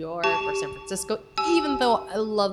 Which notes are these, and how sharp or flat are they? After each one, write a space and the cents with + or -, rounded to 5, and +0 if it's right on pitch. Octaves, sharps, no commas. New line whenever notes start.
G4 +0 A5 +0 C#6 +35
G4 -25 G#5 +35 E6 +0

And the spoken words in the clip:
York or San Francisco, even though I love